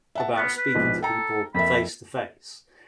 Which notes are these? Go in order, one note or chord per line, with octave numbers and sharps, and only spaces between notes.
E5 F#5 A5
B3 F6 F#6 A6
B4
A#1 G#2 B2
A4 G5 A#5
F2 A#3 E5 B5